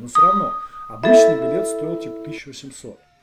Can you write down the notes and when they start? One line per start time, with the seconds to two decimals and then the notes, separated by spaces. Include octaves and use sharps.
0.15 D#6
1.03 E4 A4 E5